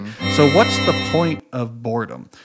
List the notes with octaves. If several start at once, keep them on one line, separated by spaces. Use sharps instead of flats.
G2 C4 C6 E6 A#6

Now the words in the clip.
Mm-hmm. So, what's the point of boredom?